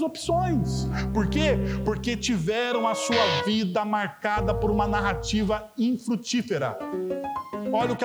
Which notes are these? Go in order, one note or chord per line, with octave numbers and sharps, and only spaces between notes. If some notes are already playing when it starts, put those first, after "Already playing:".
C2 G3
D#4 C#5
F#2 B4
A1 F#2 A2 A#3
D4
F#3
C#4
G#5
C6
G#3
C4
B1